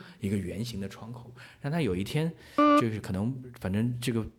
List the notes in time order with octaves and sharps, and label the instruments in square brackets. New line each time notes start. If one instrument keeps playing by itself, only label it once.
[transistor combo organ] D4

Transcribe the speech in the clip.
一个圆形的窗口，让他有一天就是可能反正这个。